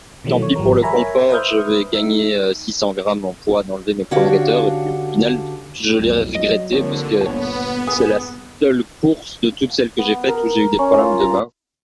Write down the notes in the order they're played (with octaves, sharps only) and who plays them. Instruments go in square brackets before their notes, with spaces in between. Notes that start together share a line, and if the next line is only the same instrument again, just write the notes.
[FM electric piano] B2 D#3 E3 F#3 A3
C#5
G#1 F3 G3 A#4
A#4 C#5 E5 G#5 A#5 B5
B4 C5 E5 D#6 F6 G6
D#4 E5
[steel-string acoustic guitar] D3 C#4 D4 F#4 G4 F5
[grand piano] B1 F2 A2
[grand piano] F#3 [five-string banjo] D#5
[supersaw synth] D3 [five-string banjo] F3 C#5 [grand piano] G3 A#3 C4
[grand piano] G1 A#2 [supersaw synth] B3 [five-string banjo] C#5 A5
[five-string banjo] G#4
[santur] B3
A#4
C#4
F4
A#5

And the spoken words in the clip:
tant pis pour le confort, je vais gagner 600 grammes en poids d'enlever mes prolongateurs. Et puis au final, je l'ai regretté parce que c'est la seule course de toutes celles que j'ai faites où j'ai eu des problèmes de main